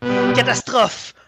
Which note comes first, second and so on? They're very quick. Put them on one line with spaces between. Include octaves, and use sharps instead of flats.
B2 B3 G3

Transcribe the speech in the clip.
Catastrophe!